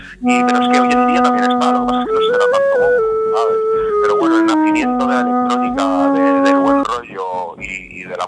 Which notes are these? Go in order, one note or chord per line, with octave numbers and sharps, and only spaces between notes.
B3
A4
B4
C#5
B4
A4
G#4
E4
D#4
B3
C#4